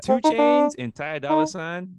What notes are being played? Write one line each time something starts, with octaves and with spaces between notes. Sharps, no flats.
C4
D#4
D4
D#4